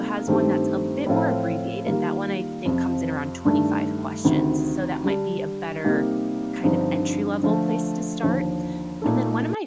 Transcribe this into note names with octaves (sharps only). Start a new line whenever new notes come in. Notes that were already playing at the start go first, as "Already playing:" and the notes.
Already playing: C3 A#3 D#4 A4
G2 D#3 A3 C4 G4
A2 F3 C4 F4 A4
D#3 G3 A#3 F4
F2 C3 F3
G2 D#3 A3 D4
D2 C3 D#3
D3 G3 D4
C3 G3 A#3 D#4 G4
G2 D3 F3 C4 D#4
D3 F3 A3
D#2 D3 F3
A#2 A3 D#4 A4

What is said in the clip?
has one that's a bit more abbreviated. That one I think comes in around 25 questions. So that might be a better kind of entry level place to start. And then one of my